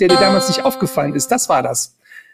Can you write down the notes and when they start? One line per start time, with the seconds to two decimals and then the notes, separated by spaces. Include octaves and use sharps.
0.09 C4 C6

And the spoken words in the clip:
der dir damals nicht aufgefallen ist, das war das.